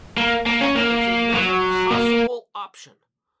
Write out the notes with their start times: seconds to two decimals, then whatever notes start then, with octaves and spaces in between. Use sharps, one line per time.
0.18 A#3
0.46 A#3
0.61 C#4
0.76 A#3
1.34 F#3
1.91 A#3